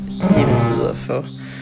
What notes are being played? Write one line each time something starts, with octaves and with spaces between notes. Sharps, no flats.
F#3
G#3
A#2
C#3
A#2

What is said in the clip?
hjemmesider for